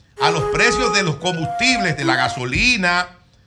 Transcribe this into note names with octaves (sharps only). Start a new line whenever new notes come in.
G#4
G#4
G#4
B4
F5
E4
F5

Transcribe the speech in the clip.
a los precios de los combustibles, de la gasolina,